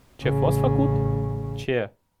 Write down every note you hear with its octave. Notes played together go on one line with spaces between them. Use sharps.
A1 C#3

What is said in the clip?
Ce a fost făcut, ce